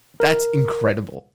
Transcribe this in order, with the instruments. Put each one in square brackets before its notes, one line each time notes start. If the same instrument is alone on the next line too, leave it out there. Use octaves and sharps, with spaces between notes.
[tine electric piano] A#4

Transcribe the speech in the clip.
that's incredible.